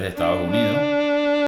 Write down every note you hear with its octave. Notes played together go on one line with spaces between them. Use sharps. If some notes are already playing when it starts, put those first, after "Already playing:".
D4
D4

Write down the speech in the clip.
de Estados Unidos.